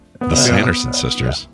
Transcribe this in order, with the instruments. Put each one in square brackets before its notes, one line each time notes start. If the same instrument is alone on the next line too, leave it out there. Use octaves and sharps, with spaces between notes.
[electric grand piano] B3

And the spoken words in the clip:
The Sanderson sisters.